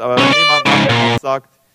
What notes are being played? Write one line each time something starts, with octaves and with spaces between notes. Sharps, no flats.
B1 C#4
D5
G#2 C#3
A#2